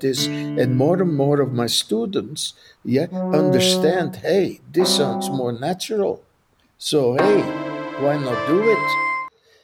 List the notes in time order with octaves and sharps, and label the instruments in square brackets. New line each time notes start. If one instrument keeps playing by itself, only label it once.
[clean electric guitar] D3 A3
[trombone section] F#3
[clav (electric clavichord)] F#3 G3 C4 E4 F#4 G4
[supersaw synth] D3 E4 C5 [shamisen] D#3 C4 D#4
[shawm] D5
C6